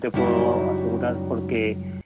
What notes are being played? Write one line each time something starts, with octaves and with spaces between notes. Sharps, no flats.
C#2 F#2 G3 D#4 E4 F#4